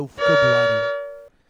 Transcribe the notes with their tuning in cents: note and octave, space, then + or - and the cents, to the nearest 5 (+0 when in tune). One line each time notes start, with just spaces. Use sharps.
A#4 +0 D5 -45